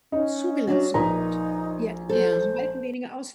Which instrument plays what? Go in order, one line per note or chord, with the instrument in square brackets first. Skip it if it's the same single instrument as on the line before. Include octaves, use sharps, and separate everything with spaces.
[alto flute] C#4 [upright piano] D#4
[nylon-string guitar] F#3 D4 F#4
[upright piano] A#1 A#5 [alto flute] D#4 [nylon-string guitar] A#4 B4 D#5
[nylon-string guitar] A4 [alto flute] C5